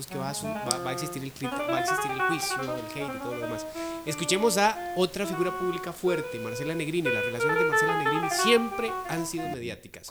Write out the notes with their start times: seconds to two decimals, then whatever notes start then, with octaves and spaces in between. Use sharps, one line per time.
0.10 F#3
0.27 G#3
0.43 A3
0.55 G#3
0.65 F3
1.43 B3
1.51 C#4
1.59 D4
1.68 E4
1.77 F4
1.87 F#4
1.98 G#4
2.09 G4
2.19 F#4
2.30 G4
2.42 G4
2.50 F#4
2.58 C4
2.68 D#4
3.00 C#4
3.08 C4
3.20 C#4
3.31 D4
3.42 D#4
3.75 E4
4.07 D4
4.75 F4
5.24 E4
5.33 F#4
6.07 A#4
6.23 B4
7.05 B4
7.40 A#4
7.49 A4
7.55 A#4
7.72 A4
7.88 G#4
8.05 A4
8.14 G#4
8.23 G4
8.31 F4
8.38 F#4
8.56 G4
8.71 G4
8.88 F#4
9.05 F4
9.16 E4
9.38 F4